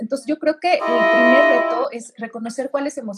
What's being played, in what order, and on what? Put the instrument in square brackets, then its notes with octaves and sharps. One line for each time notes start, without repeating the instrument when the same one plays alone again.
[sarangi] E4 [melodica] F4 G4 A4 [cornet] D#5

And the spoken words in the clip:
Entonces, yo creo que el primer reto es reconocer cuáles